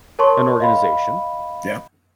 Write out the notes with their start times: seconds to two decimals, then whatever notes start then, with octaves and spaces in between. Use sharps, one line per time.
0.19 A#4 C#5 A5 C6 C#6
0.60 D#5 F5 B5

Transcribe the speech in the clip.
an organization Yeah.